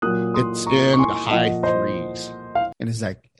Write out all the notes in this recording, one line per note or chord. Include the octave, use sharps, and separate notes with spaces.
A#2 F#3 D#6 F#6
C6 D#6
A#5 C#6
C#6
G#5 C6
A#2 F3 D#5 F#5
C5 D#5
F5